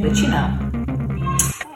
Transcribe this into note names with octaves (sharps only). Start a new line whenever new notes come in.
C#2 C3 F3
G3
F3
G#3
A#3
C#2 C3 C4
A#3
G3
F3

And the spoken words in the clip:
But you know.